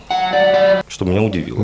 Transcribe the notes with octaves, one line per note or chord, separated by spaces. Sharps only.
F#3 F#5
D5
F#3 D5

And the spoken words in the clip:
Что меня удивило.